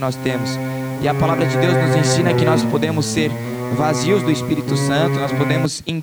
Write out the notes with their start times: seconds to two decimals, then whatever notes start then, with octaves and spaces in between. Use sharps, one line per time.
0.09 C3
1.00 C#3
1.31 C3
2.23 B2
2.53 A#2
2.84 A2
3.15 A#2
3.45 B2
4.67 C#3
4.97 C#3
5.27 C3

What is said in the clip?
nós temos. E a palavra de Deus nos ensina que nós podemos ser vazios do Espírito Santo, nós podemos